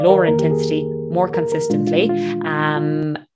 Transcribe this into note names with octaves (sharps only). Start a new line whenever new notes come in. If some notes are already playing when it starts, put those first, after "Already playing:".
Already playing: D#2 D#3 G3 D5 F5
A#4
F2 D#3 A#3 A#4
G4
G#4
A#4
A#4
A#2 G#3 D4 F4
F4
F4
F4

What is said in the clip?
lower intensity more consistently, um,